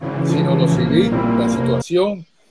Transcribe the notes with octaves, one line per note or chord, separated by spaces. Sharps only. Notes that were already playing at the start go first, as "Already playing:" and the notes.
Already playing: G#1 C#3 E3
G#2 F3
A#1 A#3
A#2 G3 C4 E4
F1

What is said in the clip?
sino lo civil, la situación,